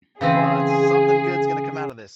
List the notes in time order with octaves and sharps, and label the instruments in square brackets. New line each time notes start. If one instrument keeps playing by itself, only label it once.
[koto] C#3 E3 C4 [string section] G#4